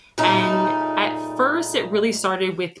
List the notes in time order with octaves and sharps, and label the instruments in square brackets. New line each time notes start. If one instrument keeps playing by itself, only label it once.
[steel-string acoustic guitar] A#2 C#3 G3 A3 D#4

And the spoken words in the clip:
And at first it really started with